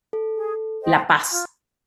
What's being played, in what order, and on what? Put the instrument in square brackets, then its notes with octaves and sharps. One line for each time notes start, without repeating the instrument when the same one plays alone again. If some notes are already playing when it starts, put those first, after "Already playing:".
[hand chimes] A4
[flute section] G#4
C5 D#5 G5
F4